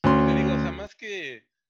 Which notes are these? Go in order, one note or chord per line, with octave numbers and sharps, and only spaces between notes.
D2 C#4 C6